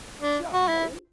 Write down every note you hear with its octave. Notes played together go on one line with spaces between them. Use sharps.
D4
F#4
E4